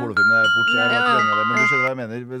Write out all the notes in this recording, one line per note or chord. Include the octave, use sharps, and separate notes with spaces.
F6
F#7
F7
D#6
B6
C6
C7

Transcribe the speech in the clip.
pornofilm, det er fort. Jeg Ja, var ikke ja. av det, men Ja. du skjønner hva jeg mener.